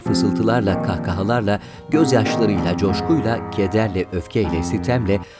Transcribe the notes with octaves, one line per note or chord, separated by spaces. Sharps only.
C3 F3
A#2 D#3
G#2 C3
A#2 D#3
F2
G#2
F2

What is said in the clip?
fısıltılarla, kahkahalarla, gözyaşlarıyla, coşkuyla, kederle, öfkeyle, sitemle,